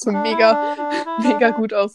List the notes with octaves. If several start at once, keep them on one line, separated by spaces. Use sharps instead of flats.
D4
E4
D4
D4
E4
D4
D4